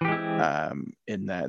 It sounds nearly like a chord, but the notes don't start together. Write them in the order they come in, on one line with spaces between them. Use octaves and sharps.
E3 G4 G#3 E4 C4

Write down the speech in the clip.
um, in there.